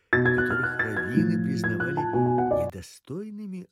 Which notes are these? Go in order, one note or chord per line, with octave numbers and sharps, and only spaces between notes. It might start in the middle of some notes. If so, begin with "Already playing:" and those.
B2 A6
G#6
F#6
F6
F#6
A6
G#6
A2 F3
G#6
F#6
A5
B2 G#5
G#5
F#5
D5